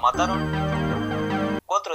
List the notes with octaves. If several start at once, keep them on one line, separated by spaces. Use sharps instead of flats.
D#2 G6
D#3
G3
A#3
G#2
D#3
G3